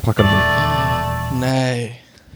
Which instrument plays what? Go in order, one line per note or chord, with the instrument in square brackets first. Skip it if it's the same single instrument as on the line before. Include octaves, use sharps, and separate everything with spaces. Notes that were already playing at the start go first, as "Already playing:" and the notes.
[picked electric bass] D#1 E2 [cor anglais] A3 [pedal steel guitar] D5